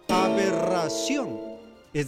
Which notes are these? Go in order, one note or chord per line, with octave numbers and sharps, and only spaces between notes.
A3 C#4 E4 G4 A#4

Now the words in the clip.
aberración, es